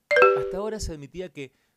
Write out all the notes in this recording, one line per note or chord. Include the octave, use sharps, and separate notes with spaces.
D5
B4
G4